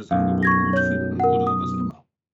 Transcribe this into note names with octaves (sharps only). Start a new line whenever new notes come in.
B1 F#2 F5
C#6 G#6 A#6
C#5 G6
A#4 F#5
D#6